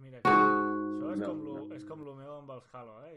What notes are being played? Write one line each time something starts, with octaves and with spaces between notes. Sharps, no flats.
G#2 F#4